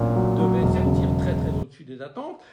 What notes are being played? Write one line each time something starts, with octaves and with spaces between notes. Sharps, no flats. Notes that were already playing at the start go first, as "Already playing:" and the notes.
Already playing: A#1 A#2 F#3 C#4
F#3
F#3
E1
C#3